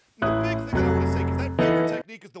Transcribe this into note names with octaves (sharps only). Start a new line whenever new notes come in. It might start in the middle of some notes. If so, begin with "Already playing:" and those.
A1 E4 D#6 F#6
F1 F#3 F#6
E3 B3 D#4 A4 D#5